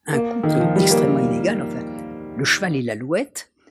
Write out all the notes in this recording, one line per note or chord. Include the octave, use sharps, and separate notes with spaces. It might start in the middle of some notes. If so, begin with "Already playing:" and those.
A#3
D#3
F3
G3
A#3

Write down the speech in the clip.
couple extrêmement inégal, enfin, le cheval et l'alouette,